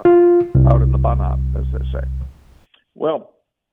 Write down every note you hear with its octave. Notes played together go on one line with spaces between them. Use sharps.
F4
C2